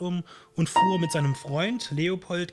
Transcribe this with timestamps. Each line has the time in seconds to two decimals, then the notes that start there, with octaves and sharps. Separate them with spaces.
0.76 A#5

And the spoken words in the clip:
um und fuhr mit seinem Freund Leopold